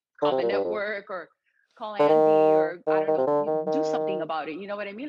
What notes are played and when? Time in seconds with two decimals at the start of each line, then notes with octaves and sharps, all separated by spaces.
0.22 D3
0.31 C3
0.42 A#2
0.51 G2
0.64 F2
1.99 D3
2.09 D#3
2.87 D#3
3.08 D#3
3.18 C3
3.27 D3
3.46 D#3
3.66 D#3